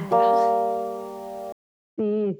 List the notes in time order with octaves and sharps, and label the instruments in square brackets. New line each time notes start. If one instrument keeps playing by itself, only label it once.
[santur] G3 A#3